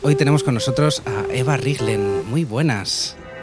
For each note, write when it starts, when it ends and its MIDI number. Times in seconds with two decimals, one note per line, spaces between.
0.02 0.49 67
0.58 0.96 72
1.05 1.74 67
1.79 2.19 67